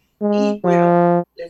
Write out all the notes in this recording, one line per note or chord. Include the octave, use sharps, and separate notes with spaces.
G#3
F3